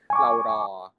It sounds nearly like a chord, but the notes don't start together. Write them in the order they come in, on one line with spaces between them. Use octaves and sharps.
G#5 C#6 D6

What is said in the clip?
เรารอ